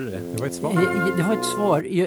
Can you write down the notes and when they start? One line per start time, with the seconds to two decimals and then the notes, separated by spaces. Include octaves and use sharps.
0.12 F2
0.76 F2 F4 F5
1.27 B1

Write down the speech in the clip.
du det? Det var ett svar? Eh, det var ett svar.